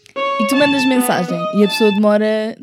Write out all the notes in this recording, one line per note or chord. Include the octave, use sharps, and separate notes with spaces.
C#5
A5
B3
D#5
A5